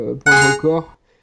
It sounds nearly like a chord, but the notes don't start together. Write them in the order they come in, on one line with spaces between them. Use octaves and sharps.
F#5 G#4 C6 A#5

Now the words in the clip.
pour le record.